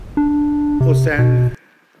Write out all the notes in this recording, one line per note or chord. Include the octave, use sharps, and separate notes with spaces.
D4
C3
B2